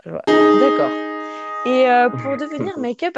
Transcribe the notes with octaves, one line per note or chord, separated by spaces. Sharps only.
D#4 G#4